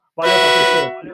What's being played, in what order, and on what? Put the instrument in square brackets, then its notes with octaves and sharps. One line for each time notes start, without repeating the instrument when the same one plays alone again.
[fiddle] F#4 E5 [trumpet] B4